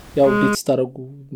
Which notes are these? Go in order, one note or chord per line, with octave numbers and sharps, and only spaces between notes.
G#3